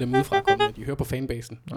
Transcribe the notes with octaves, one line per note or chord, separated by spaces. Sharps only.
G4
G4
G4
G#4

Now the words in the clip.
dem udefrakommende, de hører på fanbasen, ja.